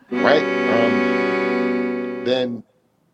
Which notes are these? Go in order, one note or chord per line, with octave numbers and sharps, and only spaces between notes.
B2 G3 B3 C#4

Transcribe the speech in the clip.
right? Um, then